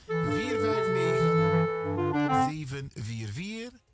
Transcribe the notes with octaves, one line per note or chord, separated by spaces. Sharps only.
E3 A4
G2
A4
G2
A4
G2
C3
C3
E3
E3
G2
E3
E3
G2
D3 F4
D3 D4
D3 C4